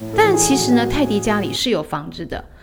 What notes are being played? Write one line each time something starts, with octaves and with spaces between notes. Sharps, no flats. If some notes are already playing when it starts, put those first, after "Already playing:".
Already playing: A2
A4
E3
G#4
A2 F#4
F#4
G#3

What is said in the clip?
但其实呢，泰迪家里是有房子的，